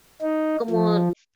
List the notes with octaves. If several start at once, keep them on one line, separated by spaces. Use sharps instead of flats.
D#4
F3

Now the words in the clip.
como,